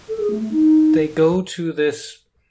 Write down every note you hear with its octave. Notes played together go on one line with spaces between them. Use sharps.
A4
G#4
A3
A3
D#4